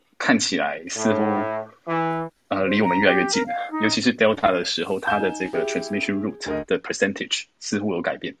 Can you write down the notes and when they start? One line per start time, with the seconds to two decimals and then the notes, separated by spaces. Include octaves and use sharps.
0.96 A2
1.87 E3
2.63 C5
2.82 A#5
3.06 G4
3.33 A#4
3.47 F5
3.72 D#4
5.07 F5 G#5 G6 E7
5.20 D#4
5.53 E4 G4 G#4
6.46 D2 A#4 D#5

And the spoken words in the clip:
看起来似乎 呃离我们越来越近了，尤其是 Delta 的时候，它的这个 transmission route 的 percentage 似乎有改变。